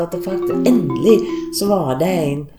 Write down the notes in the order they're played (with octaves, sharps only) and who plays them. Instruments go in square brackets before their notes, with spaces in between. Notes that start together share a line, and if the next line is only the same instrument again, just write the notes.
[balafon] F4
F4
F4
F3 C4 G4
F4
E4
F4
E4
F3 G#3 C4